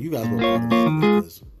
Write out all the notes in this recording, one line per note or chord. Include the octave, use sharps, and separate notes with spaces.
A#2
A#3 F4 C#5
A#2
A#3 F4 C#5
D#3
G#3 F4 G#4